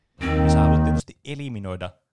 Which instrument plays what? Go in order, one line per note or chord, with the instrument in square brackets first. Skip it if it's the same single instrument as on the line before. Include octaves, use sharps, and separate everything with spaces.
[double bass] D#2 D#3 [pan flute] C4